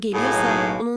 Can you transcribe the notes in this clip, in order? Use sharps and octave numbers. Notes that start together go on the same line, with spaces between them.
B1 A2 A#3 F#4 G#4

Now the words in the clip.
geliyorsa bunun